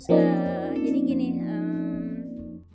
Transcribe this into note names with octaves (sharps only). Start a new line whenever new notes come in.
F3 A#3 C4 C#4 D#4 D5